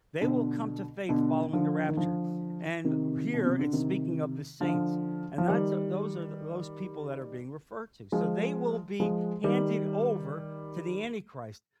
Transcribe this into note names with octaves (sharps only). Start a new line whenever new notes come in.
B2 D3
B2 D3
D3 F3
D#3
D3 F3
C3 D#3
B2
C3
D3
C3 D#3
D3 F3
F3
D#3 G3
F3 G#3
F3 G#3
D#3 G3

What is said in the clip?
They will come to faith following the rapture. And here it's speaking of the saints. And that's those are those people that are being referred to. So they will be handed over to the Antichrist